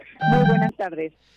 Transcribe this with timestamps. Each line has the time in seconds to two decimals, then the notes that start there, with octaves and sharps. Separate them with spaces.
0.21 D#3 G5
0.34 G3
0.41 F3
0.53 A#3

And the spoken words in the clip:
Muy buenas tardes.